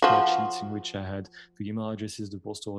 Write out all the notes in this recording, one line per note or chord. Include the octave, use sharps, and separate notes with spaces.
F3 F#4